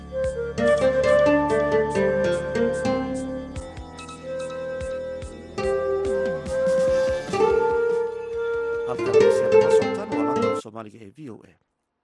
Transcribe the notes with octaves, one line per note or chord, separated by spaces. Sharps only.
C5
A#4
A#3 D5
C4 C5
C5
C4 D5
D4
A3 D5
A3
G3 C5
F3
A#3
C4
C5
G4 C5
C5
C5
G4
A4 A#4
A#4
F4
G4
A4 D5
A#4 C5
A4
A#4
A4
C4
D4 A4
A#3
C4